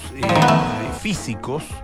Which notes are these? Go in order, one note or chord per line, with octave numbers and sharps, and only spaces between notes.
G3
F3
D#3
B3
A3